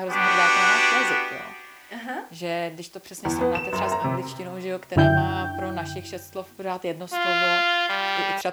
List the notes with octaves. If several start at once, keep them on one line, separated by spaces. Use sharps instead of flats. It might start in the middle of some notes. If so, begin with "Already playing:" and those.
B3 D4 F#4 G4
E2
B3
E7
F#2
A#5
C3
F#2 D3 E4 G5 G6
F4
G3